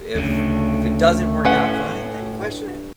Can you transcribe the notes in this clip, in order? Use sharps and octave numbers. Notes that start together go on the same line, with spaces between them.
D2 C#3 A3
A2 C#4 B4 F#5
G2